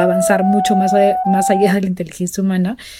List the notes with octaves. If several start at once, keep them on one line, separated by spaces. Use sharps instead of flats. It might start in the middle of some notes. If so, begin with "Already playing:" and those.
Already playing: E5
F#5
G5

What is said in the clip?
a avanzar mucho más, más allá de la inteligencia humana